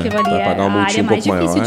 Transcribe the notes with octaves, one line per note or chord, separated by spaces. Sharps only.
D#5
C#6
F5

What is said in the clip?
ali, Vai é pagar uma a área multinha um mais pouco difícil maior.